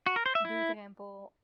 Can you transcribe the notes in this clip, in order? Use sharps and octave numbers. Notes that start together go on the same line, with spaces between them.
F#4
A#4
C5
E5
E4